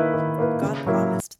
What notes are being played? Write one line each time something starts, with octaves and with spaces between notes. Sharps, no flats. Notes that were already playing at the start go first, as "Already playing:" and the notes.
Already playing: D#3 A#3 E4 B4
D#3
A#3 E4 B4
C#3
F#3 A#3 E4